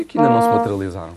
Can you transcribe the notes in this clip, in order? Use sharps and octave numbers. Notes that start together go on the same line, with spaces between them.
A#3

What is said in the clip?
e que ainda não se materializaram.